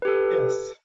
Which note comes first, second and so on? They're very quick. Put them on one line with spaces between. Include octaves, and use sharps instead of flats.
B4 G4 A4